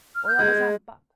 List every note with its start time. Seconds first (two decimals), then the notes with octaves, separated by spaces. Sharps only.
0.15 F6
0.27 G6
0.39 G#3 G#6